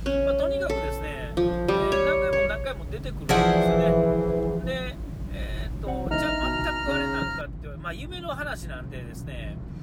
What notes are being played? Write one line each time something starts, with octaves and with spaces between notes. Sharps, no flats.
C#4
A4
F3
G3
C#5
C#5
E3 F3 E4 G#4 C5 D5 F#5
C4 F#5
E1 D#4 E4 A#5 F6
B2
C#3